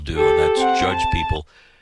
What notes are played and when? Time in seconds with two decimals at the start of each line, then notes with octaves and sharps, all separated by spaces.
0.17 G4 A4
0.57 C4 F#5
0.92 A5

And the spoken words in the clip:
do, and that's judge people